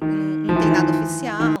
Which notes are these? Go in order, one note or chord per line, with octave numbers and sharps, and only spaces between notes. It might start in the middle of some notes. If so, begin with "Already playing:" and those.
D#3
F3
E3
D#3
E3
D#3